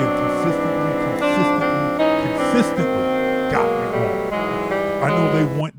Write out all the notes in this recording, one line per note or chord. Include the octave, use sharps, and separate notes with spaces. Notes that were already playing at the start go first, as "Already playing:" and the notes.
Already playing: B2 F#3 C4 D4
G#2 E3
G#2 F3 C4 D4
C4 D4
G#2 E3 C#4 D#4
C4 D4
F#2 D#3 F#3 A#3 C4
B2 F#3 G#3 A#3
G3 A3
G#2 E3 F#3 G#3
G3
G#2 E3 F#3 G#3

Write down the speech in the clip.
have consistently, consistently, consistently gotten it wrong. I know they want